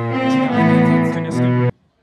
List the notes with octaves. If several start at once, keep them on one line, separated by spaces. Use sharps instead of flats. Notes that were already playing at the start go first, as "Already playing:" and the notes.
Already playing: A#2
C4
A2 E3 B3
B2